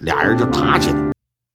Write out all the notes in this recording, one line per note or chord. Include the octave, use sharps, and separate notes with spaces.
A4
C3 D4 G4
D2 F4
D4 G4
G3